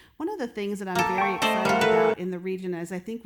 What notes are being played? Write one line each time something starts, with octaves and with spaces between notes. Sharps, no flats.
A#3 A4
G5 C#6
A3 A4 C5 D5 D#5
G3 F4 A#4 F5 F#5
A4 B4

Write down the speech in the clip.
One of the things that I'm very excited about in the region is I think